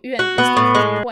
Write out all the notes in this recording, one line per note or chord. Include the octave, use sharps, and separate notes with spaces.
F#4
B3
A2
G#3